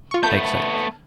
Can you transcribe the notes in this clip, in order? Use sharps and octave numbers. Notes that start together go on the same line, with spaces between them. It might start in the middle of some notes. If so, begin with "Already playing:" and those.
F4 C#6
A3 B3 A4 A5 G6